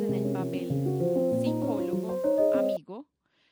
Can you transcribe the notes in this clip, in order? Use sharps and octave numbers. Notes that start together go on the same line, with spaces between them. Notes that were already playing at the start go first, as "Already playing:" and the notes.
Already playing: G#3 A#4
C3
C#4
F3
C4
C#3
F#4
F3 C5
C4
A#2
D#4
C#4
F4
F#3
C5
D#4 C#5
G#4 D#5
C4 C#5